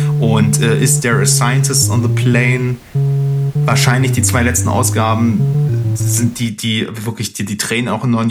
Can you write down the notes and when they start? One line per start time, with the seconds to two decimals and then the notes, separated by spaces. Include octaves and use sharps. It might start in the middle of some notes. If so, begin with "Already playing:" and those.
Already playing: D3
1.12 C#3
1.82 G#2
1.96 A2
2.09 A#2
2.22 B2
2.33 C3
2.95 C#3
3.55 D3
3.71 C#3
3.86 C3
4.01 B2
4.17 G2
4.37 F2
4.57 G2
4.77 G#2
5.39 C#3
5.54 D3
5.69 A#2
5.84 A2
5.99 A2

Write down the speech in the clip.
und äh, Is There a Scientist on the Plane? Wahrscheinlich die zwei letzten Ausgaben sind die, die wirklich die, die Tränen auch nur in